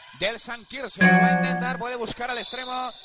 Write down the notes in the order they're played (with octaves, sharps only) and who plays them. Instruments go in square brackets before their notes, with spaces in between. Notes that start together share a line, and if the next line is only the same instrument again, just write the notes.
[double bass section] F3 [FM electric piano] F#3 [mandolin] D4 F4 F#4 [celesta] G#6